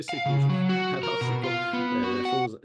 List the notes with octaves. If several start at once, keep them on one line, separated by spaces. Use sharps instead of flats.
F5
C#3
F#3
F#4
A#4
B2
F4
B3
F#4
F#5